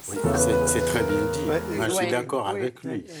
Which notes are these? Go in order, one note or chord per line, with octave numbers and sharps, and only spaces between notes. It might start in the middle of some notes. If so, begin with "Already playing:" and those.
A#4
E2 C#3 E3 A4
B4
B4
B4
B4
A#4
A#4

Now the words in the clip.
Oui, c'est très bien dit. Ouais, Moi, je ouais, suis d'accord oui, avec lui.